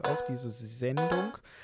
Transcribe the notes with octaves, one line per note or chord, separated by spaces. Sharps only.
B3
B3
C#4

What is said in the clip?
auf diese Sendung